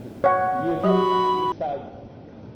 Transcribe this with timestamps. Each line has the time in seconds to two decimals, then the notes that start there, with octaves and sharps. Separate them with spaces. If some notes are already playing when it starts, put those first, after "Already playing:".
0.24 C#5 F#5
0.84 F#3 F#4 G4 B5